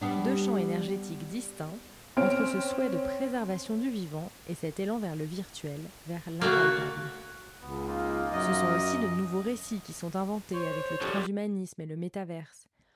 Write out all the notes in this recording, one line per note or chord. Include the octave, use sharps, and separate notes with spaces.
G3 B3 D4
C4 C#4 F6 D7
C#3 A3 A#3 F#4
C#2 B3
A#3 D#4 F4
F#2 D#5
C5 C#5
F2 G3